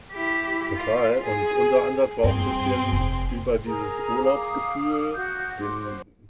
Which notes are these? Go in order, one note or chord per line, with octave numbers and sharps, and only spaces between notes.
E4 G4
F4
G#4
G2 C4 G#4 C6
F1
G#4 A#4 A#5
F5 D6 D#6
F#4 G6
C6 D6
C5